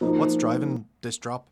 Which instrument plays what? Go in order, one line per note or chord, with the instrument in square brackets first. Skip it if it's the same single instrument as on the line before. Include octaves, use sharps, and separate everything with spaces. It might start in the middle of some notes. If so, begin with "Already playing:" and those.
[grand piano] F3 A#3 D#4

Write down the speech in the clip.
What's driving this drop?